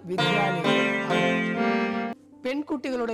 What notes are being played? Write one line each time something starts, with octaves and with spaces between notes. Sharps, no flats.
D3 F3 A#3
G3 A3 C4
F3 A3 C4
G3 A#3